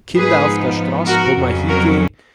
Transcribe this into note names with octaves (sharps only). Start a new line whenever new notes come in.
G#2 F3 B3 D#4 G#4 B4
F#4 A#4
F2 C#3 F#3 C#4
F#4 A#4